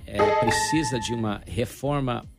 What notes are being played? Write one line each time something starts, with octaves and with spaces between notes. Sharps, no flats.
G#4 A4 D#5
A5 A#6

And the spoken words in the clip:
é precisa de uma reforma